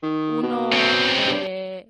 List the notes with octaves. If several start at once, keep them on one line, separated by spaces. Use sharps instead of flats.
D#3
B2
C#3 C4
G2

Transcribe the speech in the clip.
uno, eh,